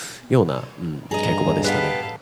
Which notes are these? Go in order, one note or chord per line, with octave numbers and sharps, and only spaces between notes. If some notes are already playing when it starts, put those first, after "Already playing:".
G2 G#4 D#5 A#5
B3 G4 A4 B4 F5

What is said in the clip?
ような、うん、稽古場でしたね。